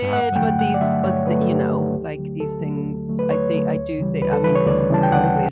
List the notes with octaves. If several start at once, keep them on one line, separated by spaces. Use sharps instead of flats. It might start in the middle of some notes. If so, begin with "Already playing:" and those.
G2 F#5
D3 F#3 A3 G5
G2 F#5
D5
D3 F#3 A3 E5
G2 C#5
D3 F#3 A3 B4
A4
G2 G4
D3 F#3 A3
D2
D3 F#3 A3
D2 A4
D3 F#3 A3
D2
D3 F#3 A3
B4
D2 C#5
D3 F#3 A3
D2
C#3 E3 G3
D2 B4
A4
C#3 E3 G3 B4
C#5
D2 D5
C#3 E3 G3 A5
G5
D2 F#5